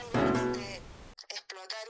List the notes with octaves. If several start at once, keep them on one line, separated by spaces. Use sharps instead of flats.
D2 B2 D3 G#3 C#4 E4
B2